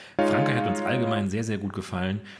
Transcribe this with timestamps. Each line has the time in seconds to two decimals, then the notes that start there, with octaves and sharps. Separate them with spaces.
0.19 G#3 D#4 F4 C#5 F5